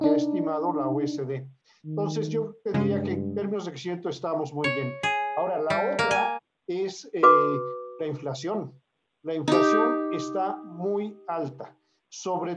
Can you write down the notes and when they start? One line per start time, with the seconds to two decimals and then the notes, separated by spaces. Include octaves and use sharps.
0.01 D4 D#4
1.85 D#3
2.74 G2 C#3 G#3
4.64 C#5
5.03 G#4
5.70 G3
5.99 A#3
6.11 G#5
7.23 F#4 B4 D6
9.48 D#4 G4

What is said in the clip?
que ha estimado la OSD. Entonces, yo te diría que en términos de crecimiento estamos muy bien. Ahora, la otra es eh, la inflación. La inflación está muy alta, sobre